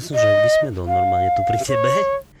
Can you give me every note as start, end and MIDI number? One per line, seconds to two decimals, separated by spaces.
0.14 0.60 75
0.88 1.62 77
1.68 2.16 73